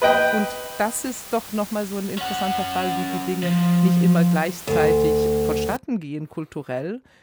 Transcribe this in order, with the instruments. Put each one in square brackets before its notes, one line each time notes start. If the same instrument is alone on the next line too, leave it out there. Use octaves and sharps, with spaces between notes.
[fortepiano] B4 D#5 G5
[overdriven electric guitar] C#4 F#5
F3
[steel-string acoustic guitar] D2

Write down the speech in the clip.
Und das ist doch nochmal so ein interessanter Fall, wie die Dinge nicht immer gleichzeitig vonstatten gehen kulturell.